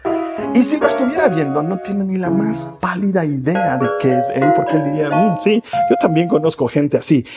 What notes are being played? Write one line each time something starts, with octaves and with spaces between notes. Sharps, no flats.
E4 F#4 D#5 F5
G#3 C#4
A#3 D4 A#4 C#5 E5 F5
F#4 C#5 D#5 F5
C#3 E3
A#4 C5 D5 F5 A5
G#4 B4 C5 D5
C#5 F5
E4 F#4 A#4 C5 F5
D4 D#4 C#5 D5 B5
C5 D#5 F5 A5 C#6
F5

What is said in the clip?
Y si lo estuviera viendo, no tiene ni la más pálida idea de qué es él, porque él diría, mm, sí, yo también conozco gente así.